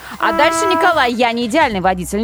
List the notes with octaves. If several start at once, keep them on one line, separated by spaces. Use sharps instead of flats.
E4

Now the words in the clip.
А дальше Николай, я не идеальный водитель.